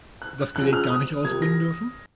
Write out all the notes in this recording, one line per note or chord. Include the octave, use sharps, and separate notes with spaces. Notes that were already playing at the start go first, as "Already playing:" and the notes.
F#6
C#2 C#3 F3 F#6
F6
D#6
C2 C3 F3 G#6
A#6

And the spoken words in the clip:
das Gerät gar nicht rausbringen dürfen.